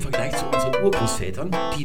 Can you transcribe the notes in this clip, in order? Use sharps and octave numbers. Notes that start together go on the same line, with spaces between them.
C5 E5
E3 A3 C4 D5 F5
C5 E5
B4 D5
E3 A3 C4 B4 D5
E3 A3 C4